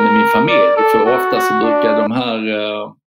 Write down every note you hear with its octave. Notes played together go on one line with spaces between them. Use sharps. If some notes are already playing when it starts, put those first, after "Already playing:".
Already playing: A#4
D5
A4
F#4
F#4
D4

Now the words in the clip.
med min familj. För ofta så brukar de här, eh,